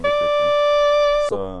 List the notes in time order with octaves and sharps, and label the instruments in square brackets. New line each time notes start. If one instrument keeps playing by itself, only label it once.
[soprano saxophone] D5